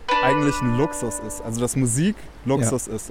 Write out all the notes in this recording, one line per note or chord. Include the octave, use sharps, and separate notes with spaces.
D4 B4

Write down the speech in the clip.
eigentlich ein Luxus ist. Also dass Musik Luxus ist.